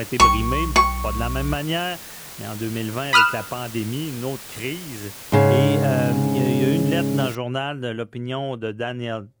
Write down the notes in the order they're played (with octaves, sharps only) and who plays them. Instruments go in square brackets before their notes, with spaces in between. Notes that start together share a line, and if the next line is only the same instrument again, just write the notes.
[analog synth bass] B1 [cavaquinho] C#6
[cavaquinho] C#6
[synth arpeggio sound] B5 D#6 F6 F#6 E7
[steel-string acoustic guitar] G#2 C#3